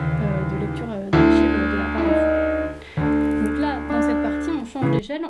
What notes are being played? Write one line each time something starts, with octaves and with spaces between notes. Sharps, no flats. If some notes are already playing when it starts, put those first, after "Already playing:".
Already playing: D#2 C#3 E3
D2 D3 E4
E4
D#4
D2 D3
D4
C#3 E3